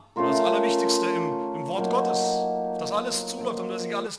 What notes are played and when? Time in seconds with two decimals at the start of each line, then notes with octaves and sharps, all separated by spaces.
0.16 A3 C#4 F4 A#4
1.77 F#3 A#3 D#4 A#4
3.39 F3 A#3 F4